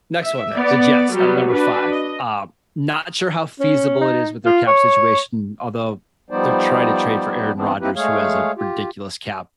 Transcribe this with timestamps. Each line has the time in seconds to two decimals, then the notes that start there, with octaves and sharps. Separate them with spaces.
0.23 E5
0.56 B3 D5
1.13 F#3 G3 B3
1.52 D4 F#4 B4
1.91 D#5
3.60 C#4
4.01 D#4
4.46 F4
4.68 C#5
6.30 F3 G3 B3 D#4 C5 D5
7.56 E3 B3 C4 D4
7.81 A#3 C4 D#4 E4 G4 B4
7.96 G#3 A3 G#4 C#5 F5
8.57 F4 G4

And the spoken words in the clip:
Next one. Next. The Jets at number five. Uh, not sure how feasible it is with their cap situation, although they're trying to trade for Aaron Rodgers, who has a ridiculous cap.